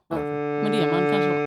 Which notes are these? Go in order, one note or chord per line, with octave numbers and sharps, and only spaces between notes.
E3
D3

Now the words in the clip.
Ja, okej. ja. Men det är man kanske då.